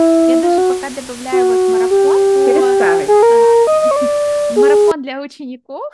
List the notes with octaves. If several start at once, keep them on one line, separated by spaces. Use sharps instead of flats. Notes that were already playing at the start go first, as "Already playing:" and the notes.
Already playing: E4
F4
F#4
F#4
G4
G#4
A#4
D#5
D#5
C#5
D5
G#4